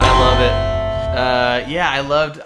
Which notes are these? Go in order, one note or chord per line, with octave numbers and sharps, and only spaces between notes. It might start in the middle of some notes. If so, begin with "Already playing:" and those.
F#1 F#3 A3 C4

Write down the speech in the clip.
I love it. Uh, yeah, I loved.